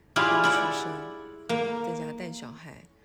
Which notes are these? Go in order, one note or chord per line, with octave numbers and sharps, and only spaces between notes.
E4 F4 G4 G#4 D5 F5
E4 D5 F#5
A#3